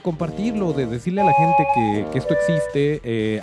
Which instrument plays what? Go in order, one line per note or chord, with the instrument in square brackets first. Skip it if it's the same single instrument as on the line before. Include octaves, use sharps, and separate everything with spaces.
[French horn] D#2
[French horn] C#5 [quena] G#5
[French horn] D#2
[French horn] B4 [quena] D5